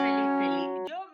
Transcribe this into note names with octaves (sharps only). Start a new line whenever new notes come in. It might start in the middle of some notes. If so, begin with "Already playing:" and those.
Already playing: F#3 C#4